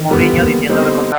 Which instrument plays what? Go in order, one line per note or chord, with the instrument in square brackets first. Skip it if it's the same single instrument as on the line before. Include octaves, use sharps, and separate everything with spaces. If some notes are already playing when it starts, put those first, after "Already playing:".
Already playing: [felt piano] D#3 E3
[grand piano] D3 G3 B3
[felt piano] A#3
[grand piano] D3 G3 C4 D#4 [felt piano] B3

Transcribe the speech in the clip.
Mourinho diciendo que contra